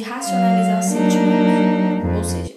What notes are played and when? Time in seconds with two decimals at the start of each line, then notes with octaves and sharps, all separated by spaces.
0.22 F#3 F5
0.89 F#3 A#3 D4 D#4
2.00 F2